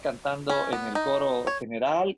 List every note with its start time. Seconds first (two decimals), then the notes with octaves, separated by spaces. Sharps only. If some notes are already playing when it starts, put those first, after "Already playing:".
0.50 C#4
0.73 B3
0.95 D#4
1.47 C#5